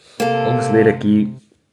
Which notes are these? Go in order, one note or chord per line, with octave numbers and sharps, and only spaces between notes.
C3 A#3 A4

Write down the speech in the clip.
Vamos ler aqui